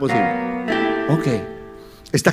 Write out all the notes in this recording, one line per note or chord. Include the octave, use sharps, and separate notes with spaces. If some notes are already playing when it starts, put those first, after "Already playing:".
F#3 A#3 B3
A3 E4 G4